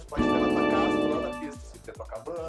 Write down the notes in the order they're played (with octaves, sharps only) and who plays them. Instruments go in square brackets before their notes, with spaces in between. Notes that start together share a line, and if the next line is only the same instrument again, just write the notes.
[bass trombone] D2 [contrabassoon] G#2 [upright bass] B3 [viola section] D5 A5